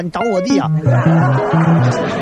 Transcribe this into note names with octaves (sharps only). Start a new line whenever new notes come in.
F5
C#5
C#4
D#3
B2
E3
C3
G#4
E3
E3
B2
B4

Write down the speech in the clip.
你当卧底呀，